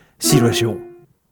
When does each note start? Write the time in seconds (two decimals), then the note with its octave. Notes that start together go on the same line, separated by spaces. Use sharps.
0.24 E4
0.30 F#4
0.35 F4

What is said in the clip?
situation.